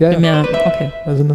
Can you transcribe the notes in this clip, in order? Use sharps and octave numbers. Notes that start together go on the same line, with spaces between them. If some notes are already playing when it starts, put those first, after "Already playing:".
D5
C5
B4
E5